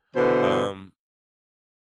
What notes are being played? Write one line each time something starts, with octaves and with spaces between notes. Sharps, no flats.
B2 D3 E3 B4 C5